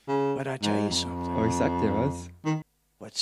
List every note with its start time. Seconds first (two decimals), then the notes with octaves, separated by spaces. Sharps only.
0.08 C#3
0.63 G#2
0.90 F2
2.45 D#3